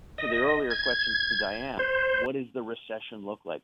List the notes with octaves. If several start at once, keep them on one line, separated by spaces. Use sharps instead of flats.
D#5
G#6
C5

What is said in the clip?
to the earlier questions to Diane, what does the recession look like?